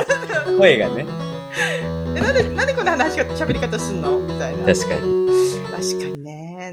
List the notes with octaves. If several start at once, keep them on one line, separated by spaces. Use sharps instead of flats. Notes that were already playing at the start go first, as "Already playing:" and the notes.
E3 B4
C#3
F#4
C#2
C#2 B3
E3
C#4
C#3
E3
E2
E2
E3
E3
E2
E2 F#4
E3 E4
E3 C#4
E2 E4
E2 F#4
E3 E4
F#2
F#2 B4
A4
F#3
C#3 F#4
F#2
A4
F#2